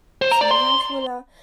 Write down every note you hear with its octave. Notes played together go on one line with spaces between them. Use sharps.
C5
A#5
D5
C6